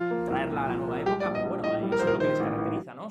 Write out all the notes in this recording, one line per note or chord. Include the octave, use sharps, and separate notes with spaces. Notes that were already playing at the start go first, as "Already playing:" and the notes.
Already playing: F3 F4
A#3
C2
A#2
F3
A#3
G3 G4
D5
A#1
D#5
A#1
A2 D#5
G3
A#4
A#1 C5
A#4
D#3 C5
A1
A1